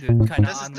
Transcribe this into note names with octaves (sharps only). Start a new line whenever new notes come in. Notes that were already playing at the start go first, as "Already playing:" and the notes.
A#2
A2
G#2